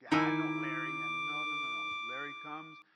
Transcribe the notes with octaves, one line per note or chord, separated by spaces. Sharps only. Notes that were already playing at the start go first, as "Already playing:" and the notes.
D#3 D#4 E4 G#5 D6 E6